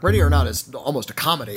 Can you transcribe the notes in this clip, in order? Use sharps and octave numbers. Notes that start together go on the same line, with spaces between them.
F#2
E2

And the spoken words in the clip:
Ready or Not is almost a comedy.